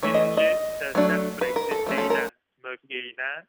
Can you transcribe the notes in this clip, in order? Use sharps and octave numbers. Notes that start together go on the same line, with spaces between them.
E3 A3 C#5
D#5
D#5
F#3 A3 D4
B4
A#4
A4
F3 A3 C#4
A4
A#4